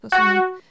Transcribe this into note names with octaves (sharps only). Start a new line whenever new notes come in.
F#4